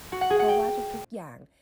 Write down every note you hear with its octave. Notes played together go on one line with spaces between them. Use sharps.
F#4
F#5
G#4
F#5
G5